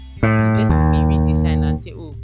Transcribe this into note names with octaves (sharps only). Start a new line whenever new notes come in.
A2
D#2